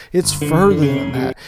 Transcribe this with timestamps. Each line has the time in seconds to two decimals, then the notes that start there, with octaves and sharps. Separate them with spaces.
0.23 G1
0.42 D3
0.54 F#1
0.71 D3
0.82 C#3
0.97 F1
1.15 C3